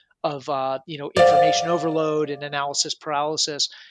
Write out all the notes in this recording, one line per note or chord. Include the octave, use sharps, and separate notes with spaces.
D5 F5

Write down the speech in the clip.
of uh, you know information overload and analysis paralysis.